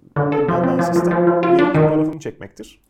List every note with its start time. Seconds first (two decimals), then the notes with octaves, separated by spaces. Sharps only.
0.16 D3
0.32 A4
0.49 F3
0.64 C4
0.79 F3
0.96 F3
1.11 F3
1.27 F3
1.43 F4
1.59 D4
1.74 D#3